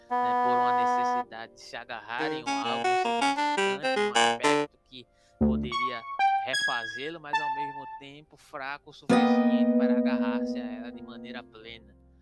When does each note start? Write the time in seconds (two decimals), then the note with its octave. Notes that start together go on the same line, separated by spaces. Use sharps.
0.11 B3
2.19 D#3
2.47 C#4
2.64 A#2
2.84 F#4
3.05 A#3
3.21 C#4
3.37 D4
3.57 G3
3.83 C4
3.96 G#3
4.15 A#2
4.44 D3
5.41 D2
5.72 C#6
6.19 G5
6.53 G#6
7.33 A5
9.09 A#3 B3 B4 D5 D#5 G5